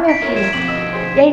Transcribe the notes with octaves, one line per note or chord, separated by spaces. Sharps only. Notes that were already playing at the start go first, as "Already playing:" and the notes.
B6 C7 D7
C#4 F4 A#4 C#5 E5
G#6 E7
B2 F3 C4 D6 F#7
D#5 E6
G#4 C5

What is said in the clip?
minha filha. E aí,